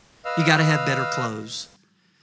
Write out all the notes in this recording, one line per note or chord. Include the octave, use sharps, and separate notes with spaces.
B4 D#5 F5 E6 F6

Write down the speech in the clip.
You got to have better clothes.